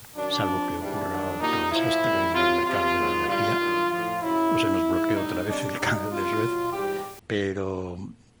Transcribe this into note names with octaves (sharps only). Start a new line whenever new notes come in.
F#2 D#3 F#3 D4
C3 F3
G#2 E3 G3 D4
G2 D#3 F#3
A#2 G3 D#4
A2 F3 E4
A2 E3 G3
C3 D#3 F#3 F4
C3 F3 F4
G#2 D#3 F#3
G2 D3 G3 F4
G2 D#3 F#3
A2 F3 F4
F#2 C#3 F#3 E4
F#2 D3 G3
G#2 F3
A2 E3 G3 D#4
C3 D#3 G3 D4
B2 G3 D#4
C3 E3 G3 F4
B2 F#3
G#2 E3 G3 G4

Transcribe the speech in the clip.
salvo que ocurra otro desastre en los mercados de la energía o se nos bloquee otra vez el canal de Suez. Pero